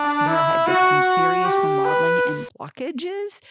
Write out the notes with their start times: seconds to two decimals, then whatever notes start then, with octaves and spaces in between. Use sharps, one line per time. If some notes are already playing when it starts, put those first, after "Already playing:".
Already playing: D4
0.28 E4
0.67 F#4
1.45 G4
1.84 B4